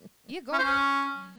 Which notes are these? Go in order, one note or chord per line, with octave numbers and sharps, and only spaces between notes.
C#4
C5
C#4